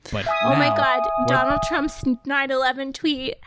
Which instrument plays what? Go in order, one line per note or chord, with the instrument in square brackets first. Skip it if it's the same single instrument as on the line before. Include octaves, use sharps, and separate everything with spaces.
[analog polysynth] E5 G#5 D#6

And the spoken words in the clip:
But oh my God! Donald Trump's 9/11 tweet.